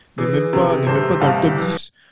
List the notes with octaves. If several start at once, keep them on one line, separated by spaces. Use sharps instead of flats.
E3 G#4
C3 G#4
C2 A4 C5
C2 F5 A5
E3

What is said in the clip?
n'est même pas n'est même pas dans le top 10